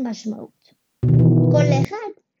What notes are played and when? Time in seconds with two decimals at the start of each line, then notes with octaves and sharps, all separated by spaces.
1.03 B2
1.08 D#3
1.14 B2
1.19 E3